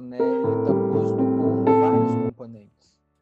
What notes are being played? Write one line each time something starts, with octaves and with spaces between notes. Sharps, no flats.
C4 A#4
A2
G3
A2
C4
A2
C4 A4
A#2